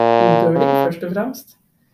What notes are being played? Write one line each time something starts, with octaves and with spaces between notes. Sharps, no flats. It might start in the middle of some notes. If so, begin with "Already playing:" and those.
Already playing: A#2
C#3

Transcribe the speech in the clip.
odøling først og fremst.